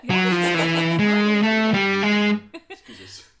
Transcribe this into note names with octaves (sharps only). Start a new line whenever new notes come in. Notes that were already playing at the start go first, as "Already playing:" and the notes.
F#3
F3
E3
G#3
A3
G3
G#3